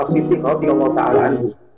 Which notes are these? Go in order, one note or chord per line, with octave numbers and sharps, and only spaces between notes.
D#3 F#3 B3
D#4
F4
G#4
B2 A#3 F#4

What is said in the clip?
As-Siddiq radhiyallahu taala anhu